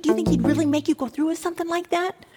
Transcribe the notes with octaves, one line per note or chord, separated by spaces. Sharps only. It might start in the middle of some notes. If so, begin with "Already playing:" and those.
A3
A#1
A2